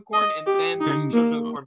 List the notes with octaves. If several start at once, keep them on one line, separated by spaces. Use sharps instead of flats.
D#5
G4
D#4
A#3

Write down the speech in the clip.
Corn, and then there's Children of the uh, Corn